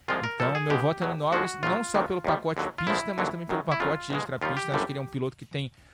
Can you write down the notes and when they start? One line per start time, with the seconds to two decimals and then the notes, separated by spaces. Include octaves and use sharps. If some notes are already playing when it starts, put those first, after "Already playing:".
0.08 C2 C3 F3 G#3 F4
0.24 A#4
0.40 C2 A#2 F3 A4
0.55 G#4
0.70 B1 B2 G#3 G4
1.02 E2 B2 F#3
1.32 D#2 D3 F3 G#3 F#4
1.63 A#1 A#2 F#3 F4
1.94 D2 C3 D#3 F#3
2.24 D#2 D#3 G3
2.57 D#2 D3 F#3
2.78 F4
2.87 A#1 A2 F3 G#3 E4
3.18 D#2 D3 F#3
3.49 F#2 D#3 F#3
3.72 E4
3.80 F2 C#3 F#3 F4
4.10 B1 B2 G#3
4.41 D#2 D#3 G3 F4
4.57 G4
4.72 G1 F#2 D3 G3